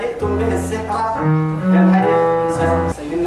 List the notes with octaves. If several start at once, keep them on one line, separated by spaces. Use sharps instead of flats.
F2
D#3
F#3
A#2 E3
F2 E3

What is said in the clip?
جئتم به السحر. يا محي إن